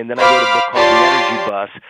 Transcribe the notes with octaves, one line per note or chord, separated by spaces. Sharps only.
C5 F5 B5 D6 F6
F4 G4 C#5 D5 A5 C6